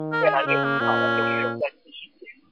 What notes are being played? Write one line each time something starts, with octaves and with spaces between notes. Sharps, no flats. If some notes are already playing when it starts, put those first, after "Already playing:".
Already playing: D#3
A#4
G#4
D#4
C#3 C#4
A#3
A#2 C#4